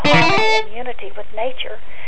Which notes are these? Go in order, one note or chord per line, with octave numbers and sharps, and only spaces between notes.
D4
E3
E4
G4
A4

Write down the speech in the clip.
harmony and unity with nature